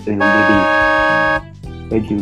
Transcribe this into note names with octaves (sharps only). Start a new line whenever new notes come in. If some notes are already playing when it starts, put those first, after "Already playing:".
D#4 C#5 G#5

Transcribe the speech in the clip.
pelindung diri. Baju